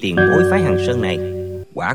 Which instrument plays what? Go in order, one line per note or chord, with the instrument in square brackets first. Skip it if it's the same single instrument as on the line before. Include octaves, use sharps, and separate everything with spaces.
[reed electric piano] F#2 F#3 F#4 D5 G6 G#6